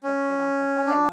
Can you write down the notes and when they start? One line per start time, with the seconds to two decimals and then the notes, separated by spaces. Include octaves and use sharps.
0.03 C#4
0.86 D4